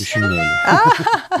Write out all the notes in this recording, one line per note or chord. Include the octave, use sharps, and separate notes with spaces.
D#5
F6
E6
F5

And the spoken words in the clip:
Düşünmeyeli.